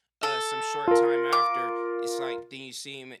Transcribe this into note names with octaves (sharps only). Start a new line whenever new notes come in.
A4
F4 A#4
D6